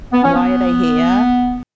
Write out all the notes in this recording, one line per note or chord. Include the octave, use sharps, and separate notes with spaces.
B3
C#4
B3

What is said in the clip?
Why are they here?